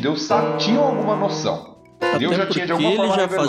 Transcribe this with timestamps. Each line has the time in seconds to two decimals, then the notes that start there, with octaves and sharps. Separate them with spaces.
0.30 D3 D#3 A#3 B3
2.02 F3 F4 B4